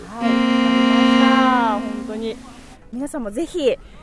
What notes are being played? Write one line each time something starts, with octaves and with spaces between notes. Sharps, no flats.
A#3 C4